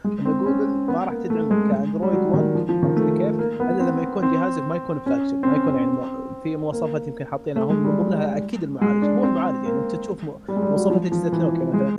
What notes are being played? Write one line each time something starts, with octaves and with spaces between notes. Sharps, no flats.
G#3
C4
C#4
B3
A#3
A3
G#3
G#3
G3
F#3
D#3
F3
F3
D#3
A3
A#3
B3
C4
C4
C#4
C4
C#4
C4
A#3
A3
G#3
G3
G#3
D4
C4
A#3
G3
G#3
G3
F#3
F3
F3
E3
G#3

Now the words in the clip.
إن جوجل ما راح تدعمك ك Android 1 فهمتني كيف؟ إلا لما يكون جهازك ما يكون flagship ما يكون يعني في مواصفات يمكن حاطينها. هم من ضمنها أكيد المعالج. هو المعالج يعني أنت تشوف مواصفات أجهزة نوكيا مثلا.